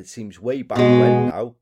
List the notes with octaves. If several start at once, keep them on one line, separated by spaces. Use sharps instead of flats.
B2 G#3 F#4